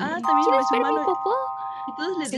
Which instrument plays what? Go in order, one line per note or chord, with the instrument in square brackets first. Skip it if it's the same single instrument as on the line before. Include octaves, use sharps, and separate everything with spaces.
[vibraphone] G5 A#5 C6 D#6